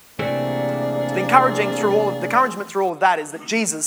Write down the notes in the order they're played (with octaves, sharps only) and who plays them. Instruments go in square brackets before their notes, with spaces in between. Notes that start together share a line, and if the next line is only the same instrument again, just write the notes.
[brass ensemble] C3 A#3 D4 [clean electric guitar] E3 A3 C4 [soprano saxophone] G#4 [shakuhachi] D5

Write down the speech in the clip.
So the encouraging through all of the encouragement through all of that is that Jesus